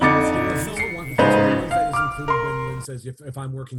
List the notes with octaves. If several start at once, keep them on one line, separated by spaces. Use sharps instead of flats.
F2 D3 D#4 D6 A6 C#7
C7 C#7
A1 G#2 C#3 D#4 B4 C5
F5
D6 F6
A#4 C6